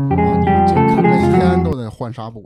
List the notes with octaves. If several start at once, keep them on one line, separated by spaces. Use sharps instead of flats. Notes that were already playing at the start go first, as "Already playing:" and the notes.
Already playing: C#3
F2 G4
G#3 G#4
F2
G3 G4
F3
C#3 A3 A4
F3 G4
G#3 G#4
F2 F4
F#3 F#4
F2